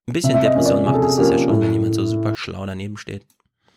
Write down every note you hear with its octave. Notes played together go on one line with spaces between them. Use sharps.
C3 E5
E5
D#5
F3 A#3 C#4
D5
C3 G#4
A4
G#4
F3 A#3 C#4 G4
A2